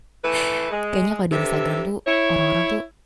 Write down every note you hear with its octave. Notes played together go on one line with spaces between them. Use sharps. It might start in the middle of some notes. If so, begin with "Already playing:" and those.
E3 A3 B4
G#3
G2 C3 A4 E5
E4 C#5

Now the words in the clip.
kayaknya kalau di Instagram tuh orang-orang tuh